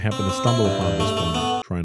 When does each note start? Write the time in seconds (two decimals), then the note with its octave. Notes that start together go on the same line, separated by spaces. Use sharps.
0.12 C4
0.29 C4
0.47 E4
0.65 G2
0.81 G2
1.00 A3
1.17 A3
1.35 B3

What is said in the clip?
happened to stumble upon this one trying